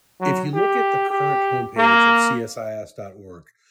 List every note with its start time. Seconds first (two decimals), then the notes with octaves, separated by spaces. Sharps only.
0.21 F#3
0.54 G4
1.10 G4
1.77 A#3